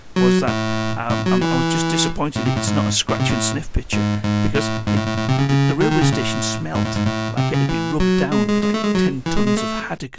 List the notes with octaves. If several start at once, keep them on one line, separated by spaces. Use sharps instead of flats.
F#3
A2
A2
F#3
E3
A2
C3
A2
G#2
A2
C3
A2
G#2
G#2
A2
G#2
A2
A2
A2
C3
C#3
C#3
D#3
D#3
C#3
A2
G#2
A2
G#2
A2
C3
C#3
E3
F#3
G#3
G#3
G#3
A3
G#3
F#3
E3
G#3
G#3
A3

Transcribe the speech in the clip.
was that um, I was just disappointed it's not a scratch and sniff picture because it the, the, railway station smelt like it had been rubbed down with like 10 tons of haddock